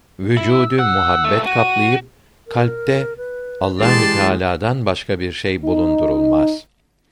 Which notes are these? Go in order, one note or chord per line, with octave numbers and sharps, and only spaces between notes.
E4
E6
F#5 E6
C#2 A3
F#4 D#7
A#4
B4
E3 G#3 G4 D5 A5 C6
D#4